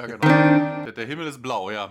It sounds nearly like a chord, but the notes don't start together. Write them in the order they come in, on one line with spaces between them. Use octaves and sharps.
D#3 C4 D4